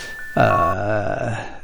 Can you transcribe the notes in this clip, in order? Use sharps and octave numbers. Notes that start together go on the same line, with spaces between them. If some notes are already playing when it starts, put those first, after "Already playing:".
Already playing: A6
F#6
C#6